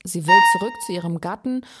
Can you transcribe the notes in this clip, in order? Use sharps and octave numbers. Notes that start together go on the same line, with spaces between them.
A#5